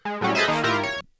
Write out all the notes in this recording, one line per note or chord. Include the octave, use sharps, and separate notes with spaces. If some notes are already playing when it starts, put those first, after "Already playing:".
G#3
A2 F#3 G3 C#4
G#4 A4 B4 C5 D#5 E5
D#3 A#3 D#4
E4 F4 G4 A#4
C#5